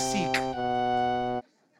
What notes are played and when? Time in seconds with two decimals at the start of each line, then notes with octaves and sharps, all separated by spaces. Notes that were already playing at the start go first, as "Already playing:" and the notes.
Already playing: C3 G5
0.55 B2 F#5